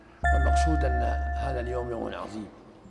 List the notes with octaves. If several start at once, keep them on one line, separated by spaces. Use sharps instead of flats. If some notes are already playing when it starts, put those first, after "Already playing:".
C#2 F5 A6